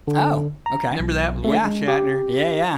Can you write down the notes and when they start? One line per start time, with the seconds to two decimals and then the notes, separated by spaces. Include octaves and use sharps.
0.07 D3
0.66 A#5
1.00 B1
1.44 A3
1.65 G#3
1.88 G4